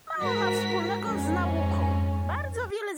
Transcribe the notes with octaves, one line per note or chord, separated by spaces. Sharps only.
G#2 F#4 A#4 B6
F2 G#2 C#4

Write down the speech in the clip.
mało ma wspólnego z nauką. Bardzo wiele